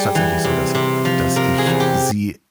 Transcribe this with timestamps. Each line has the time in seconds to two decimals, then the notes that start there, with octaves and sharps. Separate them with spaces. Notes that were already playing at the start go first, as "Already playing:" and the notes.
Already playing: G3 G#4
0.15 E3
0.44 C3
0.75 C3
1.05 F3
1.36 C3 A#4
1.58 G#4
1.66 E2
1.80 G4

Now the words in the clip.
tatsächlich so, dass, dass ich sie